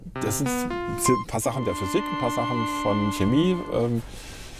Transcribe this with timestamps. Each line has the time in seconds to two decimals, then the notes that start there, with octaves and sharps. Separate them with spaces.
0.15 C3
0.46 B3
0.70 F4
1.06 C6
1.47 D4 C6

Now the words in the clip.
das sind ein paar Sachen der Physik, ein paar Sachen von Chemie, ähm,